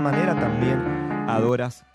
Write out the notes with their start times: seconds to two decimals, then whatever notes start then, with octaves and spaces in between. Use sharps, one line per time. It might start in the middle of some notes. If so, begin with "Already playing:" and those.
Already playing: D3
0.13 G#3
0.37 D#2
0.61 F3
0.86 D3
1.11 G#3
1.34 B2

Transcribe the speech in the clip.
manera también adoras